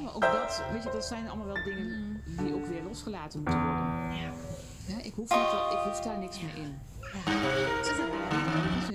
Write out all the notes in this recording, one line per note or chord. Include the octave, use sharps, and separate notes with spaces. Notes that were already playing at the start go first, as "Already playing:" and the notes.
C5 E5 G5 A#5 E6 G6
C5
A6
D3
E2
F4 G4 D#5 C#6
G2
C3
A#4
A#4
E4
G2
D3
D#2
F2